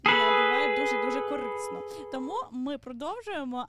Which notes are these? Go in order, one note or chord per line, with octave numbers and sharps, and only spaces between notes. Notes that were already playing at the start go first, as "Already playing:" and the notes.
G#4 A4 B4